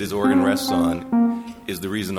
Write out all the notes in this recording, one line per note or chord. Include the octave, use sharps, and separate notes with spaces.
C4
C#4
C4
C4
A#3